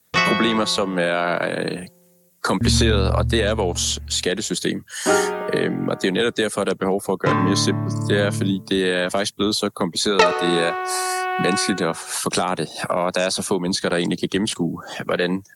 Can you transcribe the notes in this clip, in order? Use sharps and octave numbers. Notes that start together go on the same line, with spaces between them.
F3 F#4 E5
D2 A#2
F#3 D#4 G4 G#4 F6
A2 D3
F#4 A4 D#5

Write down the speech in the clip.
problemer, som er øh, kompliceret, og det er vores skattesystem. Øhm, og det er jo netop derfor, der er behov for at gøre det mere simpelt. Det er, fordi det er faktisk blevet så kompliceret, at det er vanskeligt at forklare det, og der er så få mennesker, der egentlig kan gennemskue, hvordan